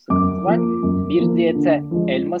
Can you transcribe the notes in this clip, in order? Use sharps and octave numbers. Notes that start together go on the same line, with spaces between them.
F#2 D6
F3 A#3
F#2
F3 A#3
D3
F3 G#3